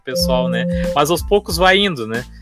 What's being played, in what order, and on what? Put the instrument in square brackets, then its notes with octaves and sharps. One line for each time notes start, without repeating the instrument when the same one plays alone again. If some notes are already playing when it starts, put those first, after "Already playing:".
[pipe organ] F3